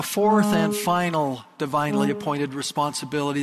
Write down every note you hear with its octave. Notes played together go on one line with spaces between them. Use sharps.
G#3
G#3